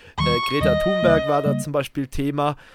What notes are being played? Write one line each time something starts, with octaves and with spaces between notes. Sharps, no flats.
D#2 D#3 G3 C#6
D#2 D#3 G3 D#5
C#2 C#3 G3 A#3
C#3 G3 A#3